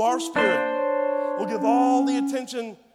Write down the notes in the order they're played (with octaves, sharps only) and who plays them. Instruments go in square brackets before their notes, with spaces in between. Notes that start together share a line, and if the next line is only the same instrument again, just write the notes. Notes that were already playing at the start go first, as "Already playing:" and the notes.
[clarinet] E4
[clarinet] A#3 [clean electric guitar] D4 C5
[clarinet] C#5
C#4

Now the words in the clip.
our spirit. We'll give all the attention